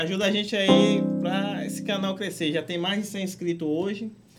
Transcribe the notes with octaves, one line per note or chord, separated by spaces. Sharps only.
E3 G3 C4 D4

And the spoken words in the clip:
Ajuda a gente aí pra esse canal crescer. Já tem mais de 100 inscritos hoje.